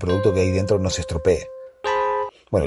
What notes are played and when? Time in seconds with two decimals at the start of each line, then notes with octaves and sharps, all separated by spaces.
0.09 C5
1.84 G#4 C5 A5 B5